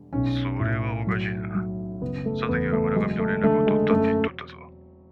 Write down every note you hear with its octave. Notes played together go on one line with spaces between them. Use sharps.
B1 C#4
A2
F#3
F#3
F#1 B3
A3
E2 B3
A3
F#3 G#3
A3
D3 A3
G#3
F#2 A3